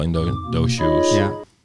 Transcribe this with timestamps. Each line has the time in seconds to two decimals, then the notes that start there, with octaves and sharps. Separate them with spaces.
0.14 F2 G#2 D6
0.46 B2 A#3
0.79 D#4 F4 G#4 C#5 D#5 B5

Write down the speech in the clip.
in those those shoes. Yeah.